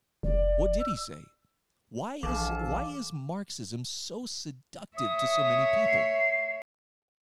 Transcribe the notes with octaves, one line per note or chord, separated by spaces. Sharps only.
F1 D5
E6
A#1 E3 G#4 A4 F5 D6
C#5 E5 D#6
C7